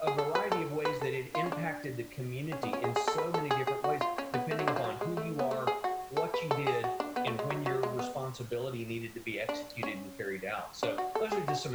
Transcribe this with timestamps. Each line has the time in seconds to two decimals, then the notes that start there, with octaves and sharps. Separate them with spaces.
0.07 G#4
0.18 A4
0.35 B4
0.52 A4
0.85 B4
1.01 A4
1.35 F4
1.46 C#4
1.52 D4
2.52 C#4
2.63 B3
2.73 C#4
2.84 G#4
2.96 G#4
3.08 A4
3.18 B4
3.34 A4
3.51 G#4
3.67 G#4
3.84 F#4
4.01 F4
4.18 C#4
4.34 B3
4.51 A3
4.59 F#3
4.68 D3
4.76 F3
4.84 F#3
5.01 G#3
5.17 A3
5.39 B3
5.51 A3
5.67 G#4
5.84 F#4
6.17 A4
6.34 B4
6.51 A4
6.67 G#4
6.84 F#4
7.00 D4
7.16 B3
7.27 A3
7.39 G#3
7.50 F#3
7.66 F#3
7.83 G#3
7.99 B3
9.49 D4
9.83 C#4
10.83 D4
10.98 F#4
11.15 A4
11.32 G#4
11.48 F#4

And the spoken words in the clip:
a variety of ways that it impacted the community in so many different ways, depending upon who you are, what you did, and when your responsibility needed to be executed and carried out. So those are just some